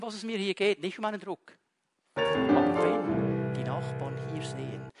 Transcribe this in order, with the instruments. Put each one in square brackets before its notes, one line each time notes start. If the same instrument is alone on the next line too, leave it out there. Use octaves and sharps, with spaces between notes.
[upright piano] D#2 A#4 C#5 A6 F7
C2 A2
G2 F3 C#4 D4 F#4 G4
F4 G#4 A4 C5 D5 F5
[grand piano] C2 A2 E3 G3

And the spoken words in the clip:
was es mir hier geht? Nicht um einen Druck. Aber wenn die Nachbarn hier sehen,